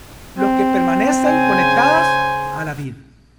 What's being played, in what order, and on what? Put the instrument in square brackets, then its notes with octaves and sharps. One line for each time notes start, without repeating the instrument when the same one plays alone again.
[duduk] C4
[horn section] C#3 C5 G#5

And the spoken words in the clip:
Los que permanecen conectadas a la vid.